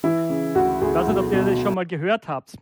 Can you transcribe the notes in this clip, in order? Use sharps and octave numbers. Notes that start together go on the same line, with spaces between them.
E3 E4
C#3
D2 F#4
D2 G#4
B1
B2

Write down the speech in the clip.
Ich weiß nicht, ob ihr das schon mal gehört habt.